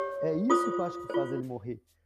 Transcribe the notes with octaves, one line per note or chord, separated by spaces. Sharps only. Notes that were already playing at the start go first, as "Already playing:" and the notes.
Already playing: G4 C#5
F4 C5 D#6
F4 C5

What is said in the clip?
É isso que eu acho que faz ele morrer.